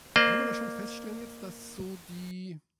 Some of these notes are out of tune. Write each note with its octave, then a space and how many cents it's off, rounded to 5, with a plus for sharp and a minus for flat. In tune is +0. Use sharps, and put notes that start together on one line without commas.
A#3 +0 C5 +0 D#5 -45